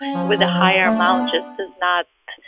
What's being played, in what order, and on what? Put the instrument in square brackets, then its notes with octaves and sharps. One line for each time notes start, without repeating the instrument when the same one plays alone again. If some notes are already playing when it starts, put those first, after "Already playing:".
Already playing: [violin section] C#4
[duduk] F3
[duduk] F3 [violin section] C#4
[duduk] F3
F#3
[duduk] A3 [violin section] D4
[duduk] B3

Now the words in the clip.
with a higher amount just does not